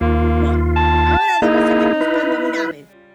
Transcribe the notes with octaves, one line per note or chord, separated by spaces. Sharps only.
D#2 A#3 F4
A5
A#3 D#4 E4 G#4
E4 B4